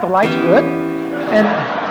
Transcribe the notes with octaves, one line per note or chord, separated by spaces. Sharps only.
E3 B3 C#4 G4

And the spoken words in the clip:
The light's good. And,